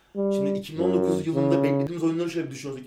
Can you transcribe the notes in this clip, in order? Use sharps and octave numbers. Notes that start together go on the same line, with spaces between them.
G3
F#2
C#3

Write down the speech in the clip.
Şimdi 2019 yılında beklediğimiz oyunları şöyle bir düşünüyoruz.